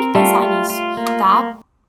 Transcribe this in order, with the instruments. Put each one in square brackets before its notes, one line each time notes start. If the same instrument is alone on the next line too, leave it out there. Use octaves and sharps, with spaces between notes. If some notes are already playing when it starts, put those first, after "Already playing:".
Already playing: [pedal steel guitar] C4 A#4
[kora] G3 A3 [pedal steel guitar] F4
[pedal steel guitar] F4
F4
A#3
A#3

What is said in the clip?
que pensar nisso, tá?